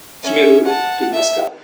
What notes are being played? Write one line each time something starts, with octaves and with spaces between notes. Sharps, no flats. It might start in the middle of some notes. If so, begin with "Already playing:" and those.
C#4 E5
F#5 A5
E5